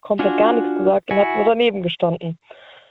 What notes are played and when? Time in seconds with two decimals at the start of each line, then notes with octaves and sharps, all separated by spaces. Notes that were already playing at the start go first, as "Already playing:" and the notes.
0.19 D4 F4 F#4 G#5
1.11 E4 F#4 G#5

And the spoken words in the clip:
komplett gar nichts gesagt und hat nur daneben gestanden.